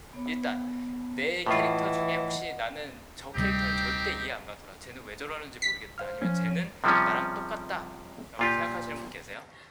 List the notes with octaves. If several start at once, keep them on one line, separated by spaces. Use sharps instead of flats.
B3 C#5
A2 E3 F4 D#5 F#5
D2 C3 G3 C4 D#4 G4
B6
C5 F5 F6
F3 C#4
C3 F3 G3 G#3 C#4
A#2 F4 G4